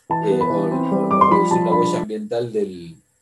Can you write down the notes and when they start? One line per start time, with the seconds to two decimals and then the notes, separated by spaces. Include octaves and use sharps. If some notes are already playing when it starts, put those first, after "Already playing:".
0.10 E3 A5
0.31 B3
0.41 B5
0.50 E3
0.71 C4
0.91 G3
1.11 G3 D6
1.21 C6
1.31 F3 B5
1.51 F3 A5
1.71 D4 B5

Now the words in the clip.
eh, o, reducir la huella ambiental de,